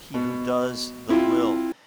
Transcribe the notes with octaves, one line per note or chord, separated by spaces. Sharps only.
B2
C4 E4 F4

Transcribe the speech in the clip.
he who does the will